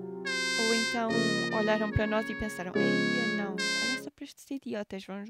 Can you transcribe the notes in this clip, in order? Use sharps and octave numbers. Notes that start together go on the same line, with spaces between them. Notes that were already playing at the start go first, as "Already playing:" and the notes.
Already playing: C3 F#3 F4
C5
C#3 F3 A#3 D#5
D#5
C#5
C#3 F3 G#3 C#4 C#5
C5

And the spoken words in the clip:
Ou então olharam para nós e pensaram: Ei, não, olhem só para estes idiotas, vamos,